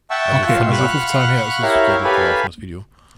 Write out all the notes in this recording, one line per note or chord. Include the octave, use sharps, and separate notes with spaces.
E5 F#5 G5 A5 C#6 E6
F4 F5
F5 F#5 B5 C#6 F6 F#6
E4 G4 A#4 C#5 E5 F5
G4 A4 B4 F5 G#5 B5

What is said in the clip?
Also okay, von also, den Aufrufzahlen her ist es sehr gut gelaufen, das Video.